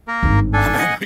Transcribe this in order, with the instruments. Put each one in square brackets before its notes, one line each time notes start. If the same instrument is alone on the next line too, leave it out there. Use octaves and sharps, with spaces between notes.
[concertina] A#3 A#4
[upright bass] G#1 G2
[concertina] D4 A4 G#5
D#5 F#5 G#5